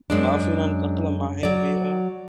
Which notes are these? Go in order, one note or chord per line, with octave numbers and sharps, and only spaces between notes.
F#2 G#3 D4
F#3 D5